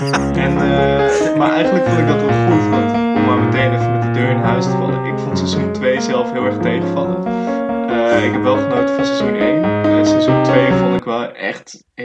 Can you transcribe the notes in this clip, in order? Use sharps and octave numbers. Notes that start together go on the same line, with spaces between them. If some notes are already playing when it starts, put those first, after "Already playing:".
Already playing: C#3
C#2
F3
C#2
G#4
G#4
D#4
D#4
C4
A#2
G#3
A#2
G#2
A#3
A#3
G#2
A#2
A#2
A#2
A#2
C3
F#3
C3
C3
G#3
F#2
G#3
G#3
A#3
A#3
G#2
F3
C#4
F#3
A#3
C#4
A#3
F4
G#2
G#2
C#4
C#4
C#4
G#3
D#4
G#2
D#4
D#4
C3
C#4
F#3